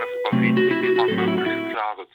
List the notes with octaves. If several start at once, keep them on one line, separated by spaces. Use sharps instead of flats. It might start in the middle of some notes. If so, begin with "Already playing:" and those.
Already playing: B4
C3 F#3 A3 C4
F#4
E4
F#4
F#4
A2 F#3 C4 A4
F#4
E4
F#4
E4